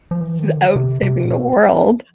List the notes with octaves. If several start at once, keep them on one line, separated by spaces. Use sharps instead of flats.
F3
E3
D#3
D3
C3
C3
A#2
B2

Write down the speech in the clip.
She's out saving the world.